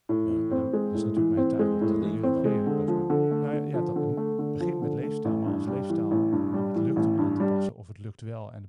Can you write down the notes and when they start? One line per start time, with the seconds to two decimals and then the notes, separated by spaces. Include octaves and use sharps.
0.09 A2
0.30 E3
0.51 C4
0.73 G#3
0.94 A2
1.17 E3
1.37 C4
1.59 G#3
1.81 A2
2.02 E3
2.23 C4
2.45 G#3
2.67 D3
2.88 F3
3.10 D3
3.31 A3
3.53 D3
3.74 F3
3.96 D3
4.17 A3
4.39 D3
4.60 F3
4.82 D3
5.03 A3
5.25 A1
5.46 G2
5.68 G3
5.90 E3
6.11 A1
6.32 G2
6.54 G3
6.76 E3
6.96 A1
7.19 G2
7.40 G3